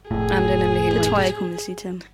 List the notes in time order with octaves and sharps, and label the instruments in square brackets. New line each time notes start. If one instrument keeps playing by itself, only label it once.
[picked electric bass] F1 A2 [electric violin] G#4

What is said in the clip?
Jamen, det er nemlig helt det rigtigt. tror jeg ikke, hun vil sige til ham.